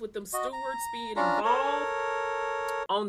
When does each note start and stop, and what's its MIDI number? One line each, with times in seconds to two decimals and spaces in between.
0.33 0.47 66
0.33 0.47 75
0.53 1.11 82
1.16 1.39 61
1.16 1.39 62
1.16 1.39 65
1.16 1.39 82
1.45 2.83 69
1.45 2.83 70
1.45 2.83 73